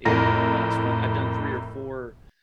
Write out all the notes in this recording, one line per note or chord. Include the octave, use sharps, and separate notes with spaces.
F2 A2 A#4 A#6